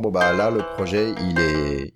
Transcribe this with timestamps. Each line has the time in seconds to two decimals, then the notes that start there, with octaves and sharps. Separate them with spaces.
0.21 E3 C5
0.40 E3
0.59 E3
0.78 A#3
0.97 E3
1.16 A#3
1.36 E3 C5
1.55 E3